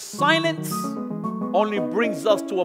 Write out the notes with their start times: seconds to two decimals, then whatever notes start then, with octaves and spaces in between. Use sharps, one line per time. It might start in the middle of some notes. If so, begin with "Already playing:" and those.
0.13 G#3
0.18 D#3 F#3 C#6
0.31 D#3
0.44 D#3
0.57 D#3 F#3
0.70 F#3 A3 D#6
0.84 A3 C#4
0.97 G#3 B3
1.11 E3 G#3
1.24 F#3 A3 C#6
1.41 G#3 B3 C#6
1.59 C#6
1.76 B3 D#4 D#5
2.02 C#4 E4 D#5
2.30 C#4 E4 C#5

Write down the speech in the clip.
silence only brings us to a